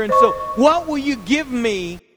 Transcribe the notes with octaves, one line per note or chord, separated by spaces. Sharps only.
C5 D#5 C#6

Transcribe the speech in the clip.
And so, what will you give me